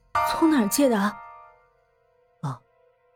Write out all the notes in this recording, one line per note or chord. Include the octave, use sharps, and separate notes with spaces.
D#5 F5 A5 A#5 D6 F#6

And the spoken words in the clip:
从哪儿借的？啊，